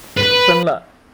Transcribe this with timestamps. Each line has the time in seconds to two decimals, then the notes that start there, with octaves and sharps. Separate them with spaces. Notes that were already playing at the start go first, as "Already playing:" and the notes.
0.17 B4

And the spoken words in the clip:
分了